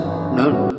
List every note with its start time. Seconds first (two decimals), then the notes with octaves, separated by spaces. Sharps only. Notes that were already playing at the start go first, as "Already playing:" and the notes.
Already playing: G1 F#2 E3
0.50 A2 G3 C#4 F#4 B4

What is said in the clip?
نعم.